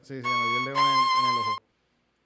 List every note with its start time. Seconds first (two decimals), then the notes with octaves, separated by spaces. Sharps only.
0.24 C#6
0.75 C6